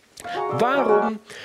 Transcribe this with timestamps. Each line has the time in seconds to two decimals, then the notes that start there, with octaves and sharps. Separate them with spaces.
0.22 F5 C#6
0.35 F#4 G#4 A#5 C#6
0.49 D5 F5 C6 E6
0.74 F#3 G#3 C#4 D5
0.89 A#3 C#4 F#4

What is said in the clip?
Waarom